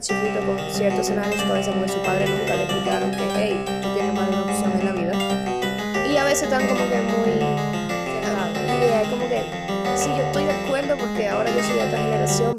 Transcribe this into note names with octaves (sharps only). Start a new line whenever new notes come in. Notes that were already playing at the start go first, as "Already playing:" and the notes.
C2 G4
C3
C2
D#3
C2
B2
C2
G#3
C5
C2 D5
C3
C2
G3
D2 C5
C3
B4
D2
C5
F3
C2 D5
B2
G5
C2
G#5
G3
G5
C2 G#5
C3
C2 G5
G3
G#2
G3
G3
G#2
C2
C3
C2
G3
F5
C2 G5
B2
C2 B4
G#3
D#2 G4
D#3
G4
D#2
G#3
G2 D#4
D4
F3 D#4
G2
G#3
D2
D3
G#3
F3
F2 D4
C3
G#3
D#3
D2 C4
C3 B3
C4
G#3
D#3
F2
D#3
F2
G3
D#2 B3
D3
D#2
G3
F2 C4
D#3
F2
G#3
F2
C3
G#3 F4
D#4
D#3
D4
D2 C4
D3
D2
G3